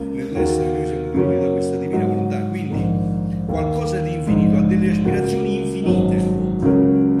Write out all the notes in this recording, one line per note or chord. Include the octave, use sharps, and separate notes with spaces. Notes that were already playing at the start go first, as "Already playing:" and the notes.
Already playing: C#2 C#3 A#3
D#2 D#3 A#3 F#4 A#4
F#2 C#3 F#3 A#3 C#4
G#2 F#3 D#4 F#4
A#1 G#2 D#3
D#2 D#3 A#3
A#1 G#2 G#3 D#4
C#2 C#3 A#3 F#4
G#1 F#2 F#3 D#4
C#2 C#3 F#3 C#4 A#4